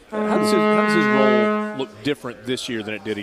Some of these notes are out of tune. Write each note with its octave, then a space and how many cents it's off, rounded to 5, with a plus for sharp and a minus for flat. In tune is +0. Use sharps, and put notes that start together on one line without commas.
G#3 +35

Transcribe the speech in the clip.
How does his how does his role look different this year than it did a